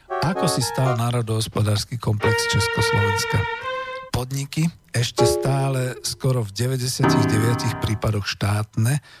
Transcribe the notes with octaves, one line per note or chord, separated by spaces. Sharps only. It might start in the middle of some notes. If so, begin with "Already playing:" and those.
F#4 G4 C#5 E5 G5
C5 C6
C#4 F#4 A4 D#5 G#5
A#4 G#5 A5
F#4 D#5 F5 C6 D6 F6
A#4
C5
F4 G#4 D5 G#5
F#2 B2 D#3 F#3 G3